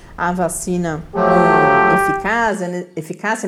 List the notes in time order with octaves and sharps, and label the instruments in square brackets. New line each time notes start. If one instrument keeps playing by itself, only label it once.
[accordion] F3 F#3 A3 [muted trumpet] G4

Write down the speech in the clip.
a vacina com eficácia, eficácia.